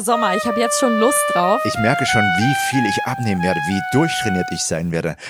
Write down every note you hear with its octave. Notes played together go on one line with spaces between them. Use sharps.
D#5
D5
D#5
F5
F#5
G5
G#5
G5
G#5
F#5